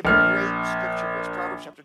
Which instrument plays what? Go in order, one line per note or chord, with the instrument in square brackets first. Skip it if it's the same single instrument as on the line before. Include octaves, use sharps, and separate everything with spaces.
[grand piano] A#1 F6